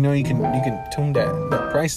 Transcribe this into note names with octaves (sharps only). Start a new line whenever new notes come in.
B2 D#3
A4 E5 G5
G#1 B4 D6
D#5 D#6 E6 G6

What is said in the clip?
know you can you can tone that that price